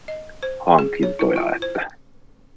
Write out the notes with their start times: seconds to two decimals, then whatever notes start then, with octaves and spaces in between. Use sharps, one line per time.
0.08 D#5
0.43 C5
0.79 G#4
1.03 C#5
1.19 E4
1.36 F4
1.62 C5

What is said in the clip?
hankintoja, että